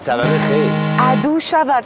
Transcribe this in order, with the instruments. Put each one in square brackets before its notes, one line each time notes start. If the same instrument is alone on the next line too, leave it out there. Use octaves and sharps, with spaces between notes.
[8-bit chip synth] D#3 G#3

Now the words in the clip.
سبب خیر. عدو شود